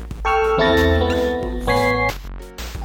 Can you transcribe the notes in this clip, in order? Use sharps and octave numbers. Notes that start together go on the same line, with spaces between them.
A4 G5 C#6 E6 F6
E2 C4 E4 A4 A6 A#6
B3
A1 B3 C#5 G#5 B6 C7